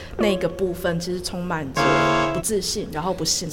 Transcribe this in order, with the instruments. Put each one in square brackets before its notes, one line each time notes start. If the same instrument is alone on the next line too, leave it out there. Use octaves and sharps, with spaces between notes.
[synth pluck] F4 C#5
[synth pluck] D3 [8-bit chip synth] A#3 C#5 [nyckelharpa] E4 E5 [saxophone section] G#4 C5 F5